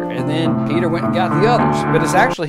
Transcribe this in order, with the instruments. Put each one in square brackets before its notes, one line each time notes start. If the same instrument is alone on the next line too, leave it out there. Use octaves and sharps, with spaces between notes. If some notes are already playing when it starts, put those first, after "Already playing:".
Already playing: [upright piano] F3 D4
C3
A2
A2
A2
D3
D2
D3
F3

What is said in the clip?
and then Peter went and got the others. But it's actually